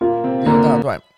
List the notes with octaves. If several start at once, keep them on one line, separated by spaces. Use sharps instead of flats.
A#2 A#3 F4
C3 C4
D3 A#3 D4